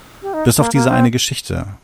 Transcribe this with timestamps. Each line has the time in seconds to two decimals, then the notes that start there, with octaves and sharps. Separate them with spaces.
0.22 G4
0.34 D#4
0.58 A#3
0.74 A#3
0.88 C4